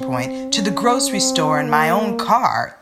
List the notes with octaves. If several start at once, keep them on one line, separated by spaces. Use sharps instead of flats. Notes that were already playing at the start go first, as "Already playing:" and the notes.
Already playing: C4
C#4
C4
A#3